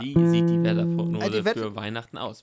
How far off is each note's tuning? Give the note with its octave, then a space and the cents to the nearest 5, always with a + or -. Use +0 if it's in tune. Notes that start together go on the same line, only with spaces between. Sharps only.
E3 +45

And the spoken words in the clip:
Wie sieht die Wetterprognose Also die Wett- für Weihnachten aus?